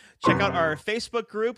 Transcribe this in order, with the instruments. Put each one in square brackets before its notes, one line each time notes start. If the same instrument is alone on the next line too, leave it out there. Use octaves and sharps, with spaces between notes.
[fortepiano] F#2 C3 B4 C6 C#6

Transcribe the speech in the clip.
check out our Facebook group.